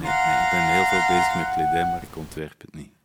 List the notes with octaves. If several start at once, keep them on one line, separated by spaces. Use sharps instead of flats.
F5 F#5 A#5 C6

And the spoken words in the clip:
nee, nee. Ik ben heel veel bezig met kledij, maar ik ontwerp het niet.